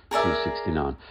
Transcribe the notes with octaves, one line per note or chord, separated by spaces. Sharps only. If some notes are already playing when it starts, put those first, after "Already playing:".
G#4 A#4 D5 E5